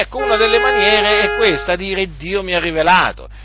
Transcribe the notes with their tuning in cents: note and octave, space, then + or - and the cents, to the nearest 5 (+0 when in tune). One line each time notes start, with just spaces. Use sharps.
G#4 +0 F5 +0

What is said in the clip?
Ecco, una delle maniere è questa, dire Dio mi ha rivelato.